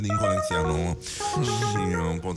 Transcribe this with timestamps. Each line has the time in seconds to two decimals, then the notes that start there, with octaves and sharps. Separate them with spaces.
0.10 E5
0.23 D#5
0.37 D#5
0.51 A#4
0.64 F#4
1.20 G#4
1.33 F#4
1.48 G#4
1.62 G#4
1.76 G#4
1.94 A#4